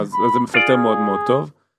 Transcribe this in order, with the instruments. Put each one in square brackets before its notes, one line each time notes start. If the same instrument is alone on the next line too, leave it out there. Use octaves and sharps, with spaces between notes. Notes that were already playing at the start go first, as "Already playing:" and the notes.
[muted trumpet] B5
[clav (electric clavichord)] F4 D5 [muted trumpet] G#4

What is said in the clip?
אז, אז זה מפלטר מאוד מאוד טוב.